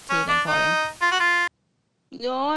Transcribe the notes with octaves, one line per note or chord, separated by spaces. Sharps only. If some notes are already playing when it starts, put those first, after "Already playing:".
C#4
D4
D#4
F4
F#4
F4